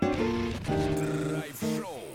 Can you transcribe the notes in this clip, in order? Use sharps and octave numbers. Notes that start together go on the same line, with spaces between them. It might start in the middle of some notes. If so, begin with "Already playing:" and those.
C4 D4 F#4 C5 C#5
A#3 F4 A4
D2 D#3 D4 G4
D#3 A3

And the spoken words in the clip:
Драйв-шоу.